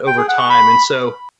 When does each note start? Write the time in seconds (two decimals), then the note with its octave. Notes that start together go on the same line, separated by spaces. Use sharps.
0.07 G5
0.18 G#4
0.28 F#5
0.39 C#6
0.50 B5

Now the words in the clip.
over time, and so